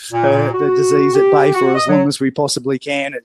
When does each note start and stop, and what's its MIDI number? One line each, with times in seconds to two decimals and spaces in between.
0.12 0.29 46
0.32 0.48 46
0.53 1.11 66
1.14 1.51 67
1.54 1.72 66
1.75 1.87 75
1.88 2.01 54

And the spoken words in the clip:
uh, the disease at bay for as long as we possibly can.